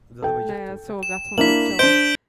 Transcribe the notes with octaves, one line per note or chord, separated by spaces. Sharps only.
A4 G5
E7
A#3 D4 E4 B6 F#7
D4 C5 G6 D7 G7